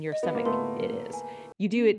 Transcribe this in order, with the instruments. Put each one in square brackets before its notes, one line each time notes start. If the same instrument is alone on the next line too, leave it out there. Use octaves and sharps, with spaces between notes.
[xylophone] D#5
[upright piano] B3
A#3
[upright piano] A3 B3 [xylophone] C6
[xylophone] A#4
G#5